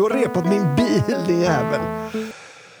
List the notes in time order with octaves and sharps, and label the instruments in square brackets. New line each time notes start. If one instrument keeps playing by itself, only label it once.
[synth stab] A3 [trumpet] B3
[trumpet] B3 [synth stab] E4
[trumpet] G#3 [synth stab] E4
[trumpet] G#3 [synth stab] C#4
[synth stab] E2 [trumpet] A3
[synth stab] E2
A3